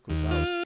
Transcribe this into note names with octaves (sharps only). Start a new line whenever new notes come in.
D#2
F4